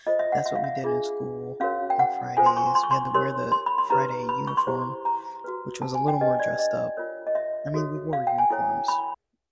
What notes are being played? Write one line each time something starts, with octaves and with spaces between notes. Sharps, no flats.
F4 A4 C5 D#5
E5
F#5
E5
F5
E5
D4 F4 G#4
C#4 F#4 A#4 C#5 F5
G5
F#5
F4 A4 C5 G#5
C6
C#6
C6
C#6
C6
D#4 G4 A#4 C#5 C6
C6
B5
C6
D#4 G4 B4 A#5
B5
C#6
C6
E4 G4 C5
A#5
F#4 B4
A5
G#5
G5
D4 G4 B4 D#5
D5
D#5
F4 A#4 C#5
D#5
E5
F#4 A4 C#5
F5
G5
G#5
E4 A4 C#5
B5